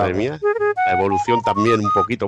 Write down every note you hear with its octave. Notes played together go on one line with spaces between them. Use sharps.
G#4
A#4
G#4
F#5
G#5
A#5
A#5
C#6
D#6
D#6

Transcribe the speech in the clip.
madre mía, la evolución también un poquito.